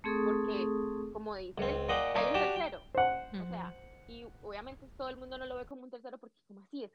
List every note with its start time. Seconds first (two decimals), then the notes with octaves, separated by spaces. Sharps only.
0.04 A3 C4 G#4 A4 C#6 D#6
1.58 C#2 C4
1.89 A#2 D#5 F#5 G5 D6
2.15 A#2 C#4 D#4 D6
2.34 D4 F#4 G4 G5 A5
2.56 G5
2.95 C5 F#5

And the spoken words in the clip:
porque como dice él, hay un tercero. O sea, y obviamente todo el mundo no lo ve como un tercero porque como así, es